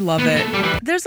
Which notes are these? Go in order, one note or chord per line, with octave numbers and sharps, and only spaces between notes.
B3
A3
G3
E3